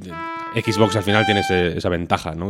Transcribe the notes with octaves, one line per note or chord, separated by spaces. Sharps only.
E4
A4
G5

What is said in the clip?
Xbox al final tiene esa ventaja, ¿no?